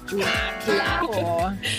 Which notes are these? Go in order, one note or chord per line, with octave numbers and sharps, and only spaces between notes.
G3 A3 F#4 C#5 D5 F5
C#4 E4 F4
A#2 G4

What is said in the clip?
Na klar.